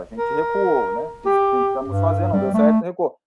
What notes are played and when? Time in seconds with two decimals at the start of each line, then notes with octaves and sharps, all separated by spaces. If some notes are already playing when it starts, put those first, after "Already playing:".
0.17 A#4
1.26 G4
1.88 G2
2.33 G3
2.54 A3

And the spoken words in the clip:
a gente recuou, né, tentamos fazer, não deu certo, recuou,